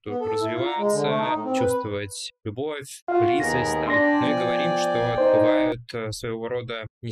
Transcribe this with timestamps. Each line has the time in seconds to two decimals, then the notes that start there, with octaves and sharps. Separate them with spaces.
0.08 B3
0.21 A4
0.41 E4
0.54 F4
0.66 A#5
0.78 G#3
0.92 D3
1.08 A3
1.20 D#4
1.32 A2
1.44 C4
1.58 B4
3.08 F4 F#4 F5
3.40 D#2 B3 G#4 A#4 A#6
3.87 D4 D5 G5 G#5 C6 A#6
4.22 F3 B3
5.18 D#4 C5